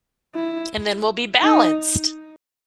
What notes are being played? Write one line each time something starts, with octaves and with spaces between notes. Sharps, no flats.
E4
D#4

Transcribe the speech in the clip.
And then we'll be balanced.